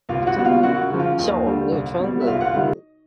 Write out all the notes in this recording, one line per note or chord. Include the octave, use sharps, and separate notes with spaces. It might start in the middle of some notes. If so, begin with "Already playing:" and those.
C2 F4 F5
F#4 F#5
B2 G3
F4 F5
F#2 F#4 F#5
C#3 F3
F4 F5
D#2
D3 G3
C2
B2 G3
E5
C2 F4 F5
F#5
F4 F5
C3 D#3 G3